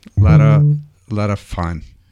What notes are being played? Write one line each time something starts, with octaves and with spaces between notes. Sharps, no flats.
G2
E2
D#3
D3